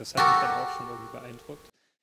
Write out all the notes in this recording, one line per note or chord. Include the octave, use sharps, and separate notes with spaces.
F#4 G4 A4 A#4